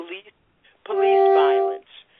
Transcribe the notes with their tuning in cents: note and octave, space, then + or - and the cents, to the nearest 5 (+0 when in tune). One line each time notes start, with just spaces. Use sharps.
G4 -10 F5 -15